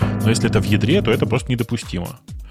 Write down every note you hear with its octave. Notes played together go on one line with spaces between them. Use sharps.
F1 G#2 G3 B3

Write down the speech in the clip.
но если это в ядре, то это просто недопустимо.